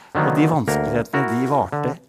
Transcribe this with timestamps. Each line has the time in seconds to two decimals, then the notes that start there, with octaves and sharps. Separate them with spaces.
0.15 D3 D#3 F#3 A#3 B3
0.68 D2 A#3 A#4 F#5
1.13 E4 F#4 A#4
1.72 D3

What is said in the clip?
Og de vanskelighetene de varte